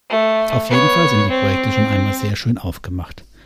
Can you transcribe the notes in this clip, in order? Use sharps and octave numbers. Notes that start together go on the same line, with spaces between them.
A3
B3 C#5
C4